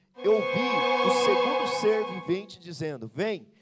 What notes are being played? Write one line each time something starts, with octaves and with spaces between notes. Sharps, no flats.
B3 C5 G#5 C#6